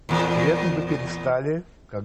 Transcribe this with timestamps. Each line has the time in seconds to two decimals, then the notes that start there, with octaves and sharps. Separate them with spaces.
0.09 E2 A#2